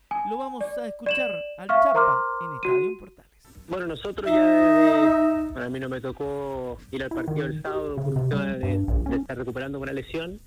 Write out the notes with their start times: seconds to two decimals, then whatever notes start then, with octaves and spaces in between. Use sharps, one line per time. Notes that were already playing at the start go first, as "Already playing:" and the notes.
0.11 G#5
0.61 D5
1.06 D5 E7 F#7
1.69 E5 F5 C#6 F6
1.94 A#4 C5 A#5 C6 D6 F6
2.63 F#4 D#7
4.26 D#4 E5
7.11 E4
7.28 D#3
7.67 G4
7.97 C#3
8.16 C3
8.33 G3
8.63 G2
8.88 A#1
9.06 C#4